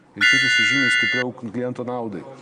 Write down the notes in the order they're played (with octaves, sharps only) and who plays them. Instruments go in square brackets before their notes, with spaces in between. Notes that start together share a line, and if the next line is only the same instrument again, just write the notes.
[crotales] F6 F#6 A6 B6 C7 F7